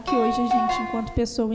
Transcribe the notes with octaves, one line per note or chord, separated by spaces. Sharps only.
F#4
F#4
F4